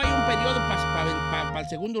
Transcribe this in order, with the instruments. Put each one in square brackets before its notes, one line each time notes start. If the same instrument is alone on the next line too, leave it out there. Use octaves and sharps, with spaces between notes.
[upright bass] D#2 [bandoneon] C#3 A#4 [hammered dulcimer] F5 [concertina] D6 F#6